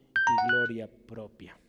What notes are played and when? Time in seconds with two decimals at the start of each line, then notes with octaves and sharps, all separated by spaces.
0.16 G6
0.27 A#5
0.38 F#5
0.49 F#6